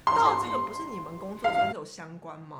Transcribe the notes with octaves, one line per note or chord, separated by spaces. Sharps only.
C6
F5